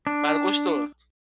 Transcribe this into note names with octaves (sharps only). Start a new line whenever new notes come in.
D4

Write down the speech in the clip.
Mas gostou.